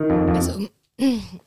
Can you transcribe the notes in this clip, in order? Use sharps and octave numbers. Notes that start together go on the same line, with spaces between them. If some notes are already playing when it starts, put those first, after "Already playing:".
Already playing: D#3
F2
F2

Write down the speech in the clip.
Also